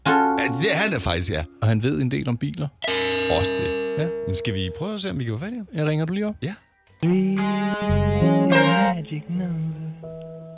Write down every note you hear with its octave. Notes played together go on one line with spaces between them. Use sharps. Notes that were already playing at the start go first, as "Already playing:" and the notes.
C#4 F4 F#4 A4
A#4 E5
G#3 G#4
F#1
E3 F#3 C#4
A#4 C5 F5 G#5